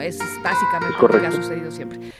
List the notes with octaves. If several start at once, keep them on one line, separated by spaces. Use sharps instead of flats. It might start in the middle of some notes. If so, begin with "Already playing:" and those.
Already playing: G2 A#3
A#4
C5
B4
A#4
A#2 F3 A#3 A#4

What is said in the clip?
Es básicamente lo que ha sucedido siempre.